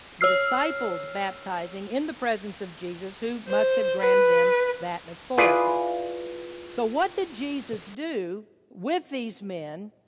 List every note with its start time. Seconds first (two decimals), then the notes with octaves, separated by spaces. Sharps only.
0.21 C#5 E6 F6 C7
3.48 C5
4.00 B4
5.37 E4 F4 G#4 B4 D5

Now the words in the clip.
the disciples baptizing in the presence of Jesus who must have granted them that authority. So what did Jesus do with these men